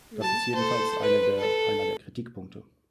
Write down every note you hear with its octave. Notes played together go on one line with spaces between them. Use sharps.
A5
A4 C5
B4
A4